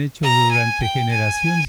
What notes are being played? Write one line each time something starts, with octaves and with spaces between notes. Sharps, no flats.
A#5
G#5
G5
G#5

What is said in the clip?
hecho durante generaciones